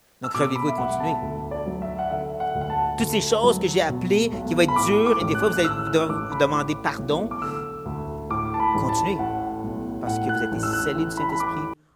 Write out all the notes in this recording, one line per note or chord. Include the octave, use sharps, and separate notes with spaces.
E6
B2 D6
B5
E5
B1 F#5
A5
D2
D5
F#3
E5
F#5
D3 E5
F#5
D2
F#5
A5
D2
F#3
B2
B1
B5
A2 D6
D6
A1
F#6
F#6
A2 E6
E6
A1 D6
B5
A2 D6
B1
D6
D3 E6
D2
A2 D6
A5
B5
A1
A5
A2 F#5
B1
A2 F#5
F#6
A1
E6
F#6
E3
B5
B5
E3 D6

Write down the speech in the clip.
Donc, relevez-vous et continuez. Toutes ces choses que j'ai appelées, qui vont être dures, et des fois, vous allez vous demander pardon, continuez. Parce que vous êtes scellés du Saint-Esprit